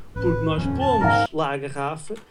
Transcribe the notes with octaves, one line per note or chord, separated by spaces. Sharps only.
A1 B4
D#1 F2 C#4
A5
G#2 A#4 F5 G#5 A#5